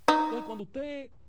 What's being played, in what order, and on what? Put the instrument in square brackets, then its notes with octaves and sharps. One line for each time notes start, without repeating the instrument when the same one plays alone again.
[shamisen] D#4